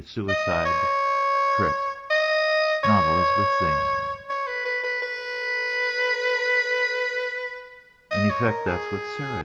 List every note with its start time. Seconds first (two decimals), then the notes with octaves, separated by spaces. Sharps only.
0.29 D#5
0.65 C#5
2.10 D#5
2.84 C#5
4.29 C#5
4.47 B4
4.65 B4
4.83 B4
5.02 B4
8.11 D#5
8.30 C#5
8.48 A#4
8.66 G#4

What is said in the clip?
suicide trip not Elizabeth Zane. In effect, that's what Sarah